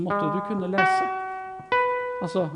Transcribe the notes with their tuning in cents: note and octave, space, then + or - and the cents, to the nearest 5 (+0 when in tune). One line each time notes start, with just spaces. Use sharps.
G#3 -45
F#4 +35
B4 +5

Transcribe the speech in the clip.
måtte du kunne lese. Altså,